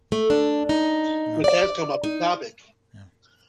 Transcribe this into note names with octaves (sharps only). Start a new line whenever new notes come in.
A3
D4
D#4
D5
D#4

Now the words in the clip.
Which has come up topic.